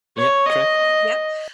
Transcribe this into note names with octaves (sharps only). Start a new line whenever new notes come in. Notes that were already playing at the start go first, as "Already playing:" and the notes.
C#5
D#5